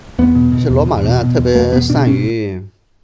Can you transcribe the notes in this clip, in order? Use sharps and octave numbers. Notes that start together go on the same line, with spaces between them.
E2 B3
B2
B2
E2
E2
B2
B2
E2
E2 A#3
B2 B3
B2 D4
C#4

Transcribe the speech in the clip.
就是罗马人啊，特别善于